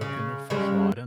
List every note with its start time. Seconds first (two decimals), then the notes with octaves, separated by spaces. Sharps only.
0.01 C#3
0.50 C#3 G3 G#3